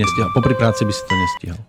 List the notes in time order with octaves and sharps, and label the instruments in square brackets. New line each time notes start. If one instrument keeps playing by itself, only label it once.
[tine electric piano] D6
C5
B5